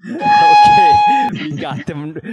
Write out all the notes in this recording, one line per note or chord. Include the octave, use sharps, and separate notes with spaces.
G#5